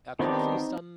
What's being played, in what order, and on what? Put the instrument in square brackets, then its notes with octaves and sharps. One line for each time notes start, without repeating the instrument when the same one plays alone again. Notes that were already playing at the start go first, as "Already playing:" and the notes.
[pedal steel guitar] D#3 B3 D4 G4 [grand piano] C4 D#4